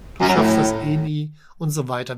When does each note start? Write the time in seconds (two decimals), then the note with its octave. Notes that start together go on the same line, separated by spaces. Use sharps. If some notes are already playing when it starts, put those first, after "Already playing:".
0.21 F#2
0.28 F#3
0.36 A2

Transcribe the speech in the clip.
du schaffst das eh nie und so weiter.